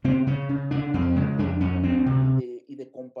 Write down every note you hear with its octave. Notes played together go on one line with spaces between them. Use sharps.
C#3 C4
C#3 C#4
C#3
C#3 D4
F2 C4
C#3 G#3
F2 D4
F2 C#4
D2 C4
C3